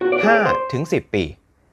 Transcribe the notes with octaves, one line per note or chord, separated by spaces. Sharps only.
F#4
D5
G#4
D5
C5